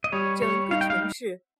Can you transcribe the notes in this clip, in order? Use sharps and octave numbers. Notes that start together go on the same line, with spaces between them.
D#5
G3 C#5
G3 C#5
D#4 F5
G5
F5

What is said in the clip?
整个城市